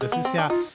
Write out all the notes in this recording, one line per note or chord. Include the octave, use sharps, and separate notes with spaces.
G#3
B3
C4
D4
D#4 F4